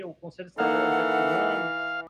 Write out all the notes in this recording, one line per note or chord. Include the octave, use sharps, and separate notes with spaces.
E3 A#3 D#4 A4 F5 F#5